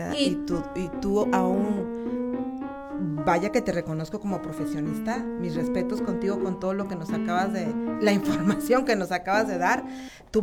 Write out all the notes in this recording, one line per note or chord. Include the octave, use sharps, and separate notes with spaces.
D4
C#4
C4
B3
A#3
A3
A#3
A#3
B3
C4
C#4
D4
D#4
D#4
D4
A3
A#3
B3
A#3
F#3
G3
G3
A3
A3
A#3
D#4
D#4
D4
D#4
D4
C4
C4